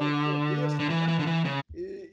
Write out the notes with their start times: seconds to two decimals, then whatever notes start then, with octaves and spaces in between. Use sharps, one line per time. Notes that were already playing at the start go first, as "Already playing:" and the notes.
Already playing: D3
0.80 D3
0.90 E3
1.08 E3
1.19 D3
1.27 E3
1.45 C#3